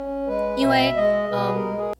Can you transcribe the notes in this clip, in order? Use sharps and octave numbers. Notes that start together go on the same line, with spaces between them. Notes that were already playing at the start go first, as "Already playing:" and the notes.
Already playing: C#4
G#3 B4
B2 E5
G#3 D#5
B2 B4
G#4
A#4
G#3
G#4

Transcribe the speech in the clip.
因为嗯。